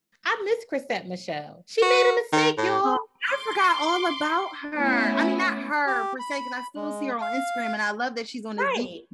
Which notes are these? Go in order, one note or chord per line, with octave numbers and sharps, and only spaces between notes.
F#4
D#3
A2
C6 D6
A3 B3 C#4 E4
G4
B5
G#3
F5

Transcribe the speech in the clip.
I miss Chrisette Michele. She made a mistake, y'all. Oh, I forgot all about her. I mean, not her per se, because I still see her on Instagram and I love that she's on this right.